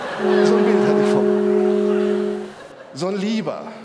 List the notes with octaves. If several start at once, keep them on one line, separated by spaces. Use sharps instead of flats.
G#3 F#4